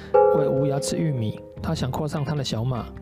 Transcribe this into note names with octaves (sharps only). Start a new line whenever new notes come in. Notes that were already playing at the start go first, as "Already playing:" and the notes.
G#4 B4 C5 G#5